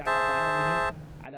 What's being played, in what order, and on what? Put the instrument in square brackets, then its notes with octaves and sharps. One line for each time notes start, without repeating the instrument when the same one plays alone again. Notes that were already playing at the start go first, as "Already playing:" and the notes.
[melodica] G#4 C5 E5 A5